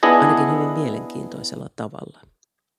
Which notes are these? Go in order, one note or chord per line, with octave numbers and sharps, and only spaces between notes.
B3 D4 E4 G#4 D#5